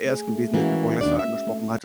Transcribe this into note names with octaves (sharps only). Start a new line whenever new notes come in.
A3 G#4
A3
E3 G#3 A#3 C#4 F#4
D#2 D4 D5
E5
A3